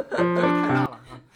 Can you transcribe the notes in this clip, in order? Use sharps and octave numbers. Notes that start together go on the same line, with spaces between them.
F3
D4
C3